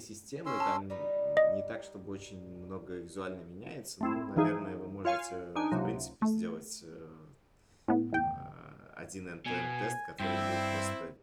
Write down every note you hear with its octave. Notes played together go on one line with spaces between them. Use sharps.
C#4 C6 E6
A5
G3 D#4 B4
D#5
A3 C4 E4
E3 F3 D#4 G#4
F4 C#5 F5 G#5 F6
D4 D#4 G#5
C#2 C3 F#3 A#3
A3
A2 B3
E2 G5
B2 G#5
G2 C4 E4 G5